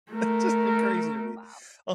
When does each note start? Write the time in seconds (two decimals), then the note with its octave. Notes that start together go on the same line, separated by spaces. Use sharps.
0.11 A3 A#4